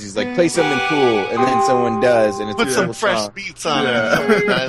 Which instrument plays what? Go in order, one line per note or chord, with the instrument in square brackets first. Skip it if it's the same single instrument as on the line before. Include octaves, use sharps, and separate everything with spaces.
[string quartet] B3
G4 B4 F#5 G#5
[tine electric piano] G4 G5 C6 D#6
[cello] A#3 F#5
G#4